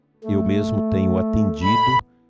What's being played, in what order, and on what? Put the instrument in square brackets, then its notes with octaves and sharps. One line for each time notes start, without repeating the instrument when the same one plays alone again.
[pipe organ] A3
[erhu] B5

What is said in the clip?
Eu mesmo tenho atendido